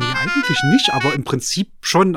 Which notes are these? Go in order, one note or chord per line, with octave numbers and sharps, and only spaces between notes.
D4
C5
F4
B4
F#5
G#5
F#4